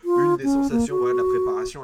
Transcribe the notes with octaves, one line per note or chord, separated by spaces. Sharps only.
F4
C#4
A#3
F#4